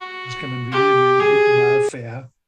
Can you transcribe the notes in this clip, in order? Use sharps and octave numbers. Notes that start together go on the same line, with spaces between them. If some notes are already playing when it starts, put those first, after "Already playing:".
Already playing: F#4
G4
G#4